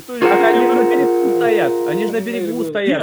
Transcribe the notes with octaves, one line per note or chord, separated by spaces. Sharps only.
F4 G#4 A#4 C5 F5 F#5